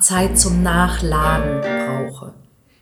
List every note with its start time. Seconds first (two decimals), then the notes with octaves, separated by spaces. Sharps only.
0.17 A#1
1.21 A3 C#5 D5
1.62 A#3 G4 D5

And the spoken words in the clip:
Zeit zum Nachladen brauche.